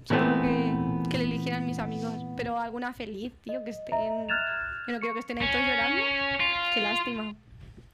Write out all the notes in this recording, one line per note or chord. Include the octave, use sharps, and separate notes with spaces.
A#2 E3 G3 A3 B3 C4
D#5
D#5 E5 A#5
F6 F#6 G#6 A6 E7 F7
C#6 C#7
C#4
F4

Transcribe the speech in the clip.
Supongo que, que le eligieran mis amigos. Pero alguna feliz, tío, que estén. Yo no quiero que estén ahí todos llorando. Qué lástima.